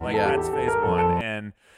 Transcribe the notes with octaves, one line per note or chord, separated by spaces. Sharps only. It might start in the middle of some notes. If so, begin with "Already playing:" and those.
Already playing: E2
A4
G4
G4
A4
A#4
F2 A4
A4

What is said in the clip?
Like, Yeah. that's phase one. And